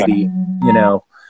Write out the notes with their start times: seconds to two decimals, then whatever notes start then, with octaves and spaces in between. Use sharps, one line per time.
0.05 F#3
0.62 A#5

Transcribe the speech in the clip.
city you know